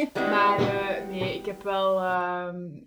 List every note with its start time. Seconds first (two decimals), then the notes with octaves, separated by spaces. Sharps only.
0.15 G3 G#3 B3 C4 E4 F#4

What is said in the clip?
maar eh, nee, ik heb wel... ehm,